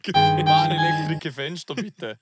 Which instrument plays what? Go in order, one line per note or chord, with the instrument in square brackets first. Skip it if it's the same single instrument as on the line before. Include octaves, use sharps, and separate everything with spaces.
[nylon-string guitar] G2 D#3 G#3 [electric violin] G5
[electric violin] G5
G#5